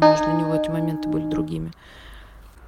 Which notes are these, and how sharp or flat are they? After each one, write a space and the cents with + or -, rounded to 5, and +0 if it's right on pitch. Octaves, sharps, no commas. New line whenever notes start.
D#4 -25 G#5 +0